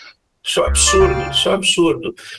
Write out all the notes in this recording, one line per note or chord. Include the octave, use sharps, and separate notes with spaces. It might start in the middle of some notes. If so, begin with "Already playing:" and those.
C#2
D5 C6
C#3 F5 G5